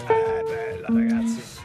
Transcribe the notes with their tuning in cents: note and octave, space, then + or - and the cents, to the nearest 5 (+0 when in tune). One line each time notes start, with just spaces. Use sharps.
A4 +30
A#3 -30